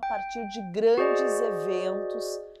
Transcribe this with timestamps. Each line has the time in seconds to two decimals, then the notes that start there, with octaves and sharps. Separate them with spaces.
0.03 G5
0.98 F#4 G#4 C5 D5 D#5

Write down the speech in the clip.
partir de grandes eventos